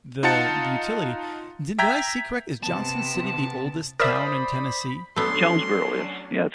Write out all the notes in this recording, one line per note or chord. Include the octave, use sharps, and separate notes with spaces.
D#4 F4 F#5 A5 A6 C#7
E5 G5 A#5 G6 G#6 B6
C3 B3 A5
A#4 C5 D5 E5 B5 D#6
F#3 A3 B3 C#4 D4 C6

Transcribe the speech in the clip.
the the utility, did, did I see correct? Is Johnson City the oldest town in Tennessee? Jonesboro is. Yeah, that's